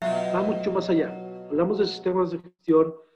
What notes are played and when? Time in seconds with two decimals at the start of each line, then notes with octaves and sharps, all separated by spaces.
0.02 B2 F#3 F4 E5